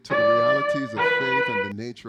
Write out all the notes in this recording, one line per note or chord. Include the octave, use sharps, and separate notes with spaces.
D5
B4